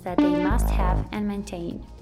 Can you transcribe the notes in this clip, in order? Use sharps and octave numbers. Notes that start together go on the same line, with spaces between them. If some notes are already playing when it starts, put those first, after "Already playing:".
D4
G#1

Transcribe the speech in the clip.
that they must have and maintain.